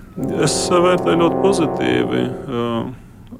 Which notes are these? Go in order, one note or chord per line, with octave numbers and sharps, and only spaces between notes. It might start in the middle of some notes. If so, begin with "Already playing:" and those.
C2 F2 C3 F#3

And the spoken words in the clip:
Es vērtēju ļoti pozitīvi. Uh,